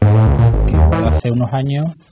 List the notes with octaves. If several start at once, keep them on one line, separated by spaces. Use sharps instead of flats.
G#2
A2
C#2
A#2
G#1
D#2
E3
D#2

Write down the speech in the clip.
que igual hace unos años